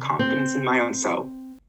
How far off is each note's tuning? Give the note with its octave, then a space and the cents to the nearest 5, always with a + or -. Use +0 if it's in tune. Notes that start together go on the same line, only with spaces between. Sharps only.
C4 -5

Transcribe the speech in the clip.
confidence in my own self.